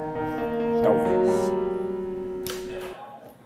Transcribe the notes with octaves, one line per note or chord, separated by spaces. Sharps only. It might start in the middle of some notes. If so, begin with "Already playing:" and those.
Already playing: D#3
D#3
A#3
A#3
D#3
F#3
G3